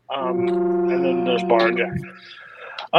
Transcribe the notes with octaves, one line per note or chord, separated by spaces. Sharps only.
F#3 F4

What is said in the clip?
Um, and then there's Barr and Jack.